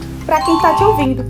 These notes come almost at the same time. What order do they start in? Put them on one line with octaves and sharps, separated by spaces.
G5 C6 C#6 A5